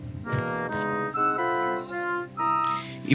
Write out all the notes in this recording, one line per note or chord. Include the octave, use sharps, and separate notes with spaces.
E2 B2 E3 A#3
E2 C#3 G#3 D#4
G#3 C4 D#4 F#5 E6
F4 A4 C5 E5 F#5 B5
F4
A#5 D#6 E6